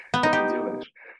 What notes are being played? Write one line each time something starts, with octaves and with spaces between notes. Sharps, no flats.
B3
D#4
G4